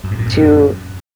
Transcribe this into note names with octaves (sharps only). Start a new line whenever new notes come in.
F#2
G#2
A#2
F2
F#2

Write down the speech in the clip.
to